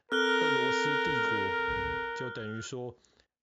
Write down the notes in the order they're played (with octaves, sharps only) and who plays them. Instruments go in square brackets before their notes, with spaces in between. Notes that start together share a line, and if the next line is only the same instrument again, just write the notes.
[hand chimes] C4 A4 [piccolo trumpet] A#4 [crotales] F6 F#6 G7